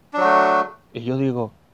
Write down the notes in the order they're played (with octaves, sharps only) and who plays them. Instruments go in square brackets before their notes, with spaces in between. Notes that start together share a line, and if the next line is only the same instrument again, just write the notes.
[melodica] D4
F#3
F#4
A3